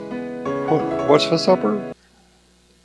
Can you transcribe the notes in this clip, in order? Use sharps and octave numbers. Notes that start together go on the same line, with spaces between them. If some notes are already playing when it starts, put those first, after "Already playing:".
Already playing: C#3 E3 G#3 B4
B3
C#3 C#5
F#5
E3
E5
C#5
G#3 E5
B3